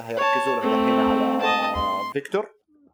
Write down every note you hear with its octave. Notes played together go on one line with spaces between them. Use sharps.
C#5 A5
A3 C4
D#5 A5
C6